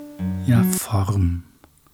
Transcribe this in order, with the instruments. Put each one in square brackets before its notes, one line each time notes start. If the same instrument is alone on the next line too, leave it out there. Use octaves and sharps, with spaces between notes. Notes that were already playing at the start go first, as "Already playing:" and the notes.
Already playing: [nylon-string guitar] D4
F#2
F#3